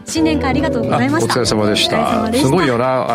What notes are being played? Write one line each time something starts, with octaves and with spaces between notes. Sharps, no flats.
E2 A#4
B4
C3 D#3
C#5
A#2
F3
A2 D5
E5
F3 E5
F5
F2 F5
C#3 F3 A#5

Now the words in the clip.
新年会ありがとうございました。お疲れ様でした。すごいよな。